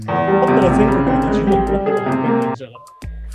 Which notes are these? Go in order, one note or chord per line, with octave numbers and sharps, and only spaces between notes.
E2
G3
C3
C3
C#3
C4
G#3
G4
G3
G#4
C3
A#3